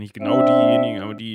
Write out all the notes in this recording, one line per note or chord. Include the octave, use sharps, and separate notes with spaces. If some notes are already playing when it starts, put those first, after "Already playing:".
C4 D4 E5